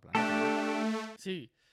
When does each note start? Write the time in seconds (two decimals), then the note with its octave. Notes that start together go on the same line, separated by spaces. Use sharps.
0.15 A3 D4 G4 A4